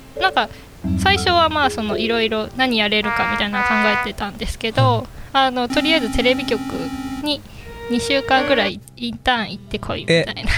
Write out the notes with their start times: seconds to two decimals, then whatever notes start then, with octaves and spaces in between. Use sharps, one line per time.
0.16 A4 C#5 D5
0.84 E2 G2 F#3 G3 C4 D#4
1.15 A4 F#5 E6 F6
1.63 G#4
1.89 F4 F#4 G#4 A4 C5 E5
3.04 A#3
3.54 B3
5.70 C4 C#4
7.62 A#4
8.35 D4 C#5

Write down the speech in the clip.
なんか最初はまあそのいろいろ何やれるかみたいなの考えてたんですけど、はあのとりあえずテレビ局に 2週間ぐらいインターン行ってこいみたいな。